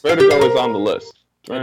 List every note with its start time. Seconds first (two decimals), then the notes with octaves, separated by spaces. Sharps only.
0.09 F5
0.20 G4
0.31 F5
0.41 A#4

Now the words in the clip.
Vertigo is on the list right?